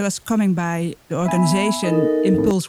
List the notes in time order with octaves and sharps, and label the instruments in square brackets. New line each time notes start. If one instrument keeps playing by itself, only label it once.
[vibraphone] B3 B5 [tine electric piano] E5 G#5
[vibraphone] D#4 A4 A#4 [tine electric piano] D#5
[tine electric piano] F2 A2